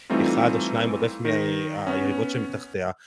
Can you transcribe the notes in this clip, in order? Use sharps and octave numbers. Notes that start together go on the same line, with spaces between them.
E3 G3 A3 C4 D#4 F4
D#3 A#6
B3 C#4